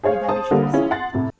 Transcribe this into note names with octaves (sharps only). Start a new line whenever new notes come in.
G#4 C5 C#5 F5
C5 A5 D#6
D3 G3 A#3
C#4 E4 F4 G#4
F#5 C6 A6
A2 C3